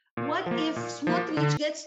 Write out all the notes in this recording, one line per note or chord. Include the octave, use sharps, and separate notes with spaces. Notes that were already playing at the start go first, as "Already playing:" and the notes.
A#2
F3 A#3
A#2
F3 A#3
D3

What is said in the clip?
What if Smotrich gets